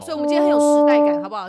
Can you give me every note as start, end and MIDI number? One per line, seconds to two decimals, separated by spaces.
0.14 1.26 62